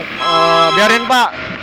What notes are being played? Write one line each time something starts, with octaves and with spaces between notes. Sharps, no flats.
G4 C6 E6 G#6